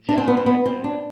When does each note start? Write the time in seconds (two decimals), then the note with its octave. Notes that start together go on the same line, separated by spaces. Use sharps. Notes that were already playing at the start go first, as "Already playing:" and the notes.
0.09 D4
0.18 C4
0.28 B3
0.37 C4
0.46 B3
0.66 C4
0.84 D4